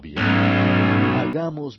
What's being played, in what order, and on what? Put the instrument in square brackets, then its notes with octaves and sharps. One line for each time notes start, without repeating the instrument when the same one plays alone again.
[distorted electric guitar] B1 [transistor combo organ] G#2 A3 C#4